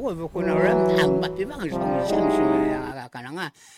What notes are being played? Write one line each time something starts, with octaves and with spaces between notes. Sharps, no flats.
E3 F#3
C3 F3 G3
F#3 G#3 D#4 E4 G4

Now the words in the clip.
wo na ram ang ma pi bang sa un sam so ya kana nga.